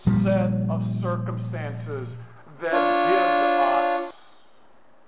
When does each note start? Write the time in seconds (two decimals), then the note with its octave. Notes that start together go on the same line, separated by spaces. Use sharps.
0.07 A#2 F3 G3
2.72 D4 F4 C#5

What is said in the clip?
set of circumstances that gives us